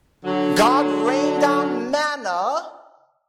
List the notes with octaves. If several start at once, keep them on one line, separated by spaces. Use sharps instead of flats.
D3 F#3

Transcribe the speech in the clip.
God rained down manna,